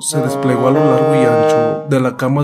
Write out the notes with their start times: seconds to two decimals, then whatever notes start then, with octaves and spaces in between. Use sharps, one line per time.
0.11 D#3
0.26 C#3
0.74 D#3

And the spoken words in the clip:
se desplegó a lo largo y ancho de la cama